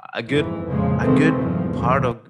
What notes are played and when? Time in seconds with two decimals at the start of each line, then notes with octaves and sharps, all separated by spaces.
0.31 F2 G#2 E3
0.66 F2 A#2 C#3 F3 G#3
1.02 C3 D#3 E3 G#3 A3 C4
1.34 E2 G2 F3
1.75 D2 A#2 C#3 F3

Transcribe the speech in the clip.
a good a good part of